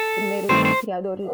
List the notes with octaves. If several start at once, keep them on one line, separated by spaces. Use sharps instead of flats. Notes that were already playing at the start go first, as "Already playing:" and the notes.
Already playing: A4
G2 D#3 A3 C4 C5
C5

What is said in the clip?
primeiros criadores,